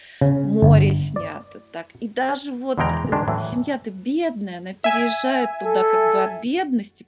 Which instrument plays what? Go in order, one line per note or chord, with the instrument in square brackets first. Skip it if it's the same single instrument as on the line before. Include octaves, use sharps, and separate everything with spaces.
[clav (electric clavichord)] C#3
G1
D5
E2 B2 E3 G#3 G5 A#5
D#3 G#3 D4
A2 E3 F#3
[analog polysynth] E5 G#5
[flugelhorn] A4